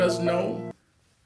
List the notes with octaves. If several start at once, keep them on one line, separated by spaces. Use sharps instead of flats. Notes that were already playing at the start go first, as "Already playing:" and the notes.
Already playing: A#2 F3 A#3
E5
E5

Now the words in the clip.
us know?